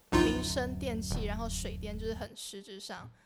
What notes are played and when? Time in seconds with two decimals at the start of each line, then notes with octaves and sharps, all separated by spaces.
0.12 D1 A#1 F#2 D#4 F4
1.11 D#1